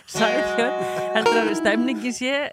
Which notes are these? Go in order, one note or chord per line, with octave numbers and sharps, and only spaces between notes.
F#3 G#3 F#4 D#5
D#4 A#4
E4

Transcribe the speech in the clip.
særðhjörð heldur að stemningin sé